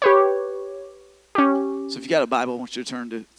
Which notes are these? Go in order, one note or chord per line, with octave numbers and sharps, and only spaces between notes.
G4 B4 C#5
C#4 G4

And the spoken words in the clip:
So if you got a Bible, I want you to turn to